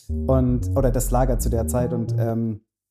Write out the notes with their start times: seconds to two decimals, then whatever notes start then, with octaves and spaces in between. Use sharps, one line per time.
0.09 D#2
0.28 D2
0.48 G#1
0.60 F#2
0.79 D#1
0.98 F1
1.40 A#1
1.55 D#2
1.79 E3
2.07 A#2